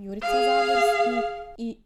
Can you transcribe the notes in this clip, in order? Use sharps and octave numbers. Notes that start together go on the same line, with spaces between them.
G#4 F5